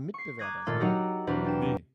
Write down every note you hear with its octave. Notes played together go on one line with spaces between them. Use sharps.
C#6 C7
A#5 D6 D#6 F#6 G#6 A#6
G#1 A#2 A3 F4 A4 A6
F#3 D#4 F#4 G4 A#5 E6
E2 B2 C4 D4 B4 A#5
D4 G5 E7